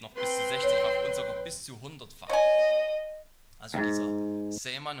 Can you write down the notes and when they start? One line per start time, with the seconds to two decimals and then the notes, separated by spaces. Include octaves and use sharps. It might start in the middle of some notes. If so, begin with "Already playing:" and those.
0.15 C4 B4 G5 C6
0.63 A#1 C#5
2.30 C#5 D#5 G#5
3.74 D#2 G#2